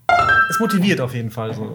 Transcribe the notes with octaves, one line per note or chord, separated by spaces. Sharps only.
F5
E6
G6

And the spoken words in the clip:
es motiviert auf jeden Fall so.